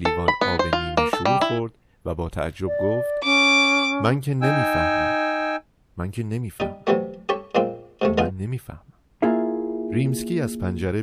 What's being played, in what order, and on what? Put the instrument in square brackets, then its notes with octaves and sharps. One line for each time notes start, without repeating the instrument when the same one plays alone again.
[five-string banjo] A4
B5
B3
C5
F4
A#3
A4
G3
E4
[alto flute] D5
[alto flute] C#4 [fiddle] D6
[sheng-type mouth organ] D#4 G5 G#5 E6
[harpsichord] G3 D#4
C3 E3 F#3 G3 A3
G4 A4 C#5 E5
A#2 G#3 A#3 C4
G#2 C3 A3
D3 G#3 B3 D#4 F4 G#4
[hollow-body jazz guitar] A#3 E4 F4 G#4 E5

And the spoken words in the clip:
لیوان آب نیمه شور خورد و با تعجب گفت من که نمی‌فهمم. من که نمی‌فهمم. من نمی‌فهمم. ریمسکی از پنجره